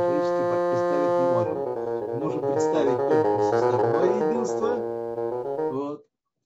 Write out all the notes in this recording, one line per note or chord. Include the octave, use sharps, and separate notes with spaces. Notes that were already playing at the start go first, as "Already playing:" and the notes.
Already playing: F3
D#3
C#3
B2
A#2
A#2
G#2
A#2
C#3
B2
C#3
D#3
A#2
B2
C#3
D#3
G#2
G#2
A#2
B2
B2
G#2
A#2
A#2
C#3
B2
D#3
B2
A#2
G#2
A#2
A#2
B2
C#3
D#3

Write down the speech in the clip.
человеческий представить не можем. Можем представить только составное единство, вот,